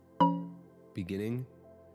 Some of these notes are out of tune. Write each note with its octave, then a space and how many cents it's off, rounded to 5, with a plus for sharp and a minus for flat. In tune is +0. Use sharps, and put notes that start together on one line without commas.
F3 -10 C#4 +25 B5 -45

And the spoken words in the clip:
Beginning